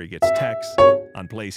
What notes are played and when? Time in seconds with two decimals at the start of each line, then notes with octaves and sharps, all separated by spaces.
0.22 E5
0.78 C#5